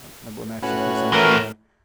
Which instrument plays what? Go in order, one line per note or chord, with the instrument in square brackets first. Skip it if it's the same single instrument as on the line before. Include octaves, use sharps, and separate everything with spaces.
[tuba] A2 [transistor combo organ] C#4 F#4 B4
[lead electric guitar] E3 A3 [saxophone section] A#4